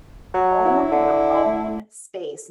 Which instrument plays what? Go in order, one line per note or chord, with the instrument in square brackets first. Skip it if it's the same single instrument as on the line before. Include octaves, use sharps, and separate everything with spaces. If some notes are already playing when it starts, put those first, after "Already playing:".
[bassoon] F#3
[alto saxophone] E4
[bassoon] D3